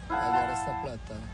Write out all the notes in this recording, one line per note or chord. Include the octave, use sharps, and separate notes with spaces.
E4 F5 F#5 A5
F#5 A5 C6